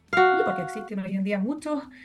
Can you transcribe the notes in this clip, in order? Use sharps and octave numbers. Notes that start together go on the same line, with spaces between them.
F#4 F5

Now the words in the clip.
Sí, porque existen hoy en día muchos,